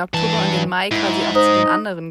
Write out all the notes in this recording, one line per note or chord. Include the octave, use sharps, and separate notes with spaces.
G2 E3 A5
G#2 E4
D#4 C5 D#5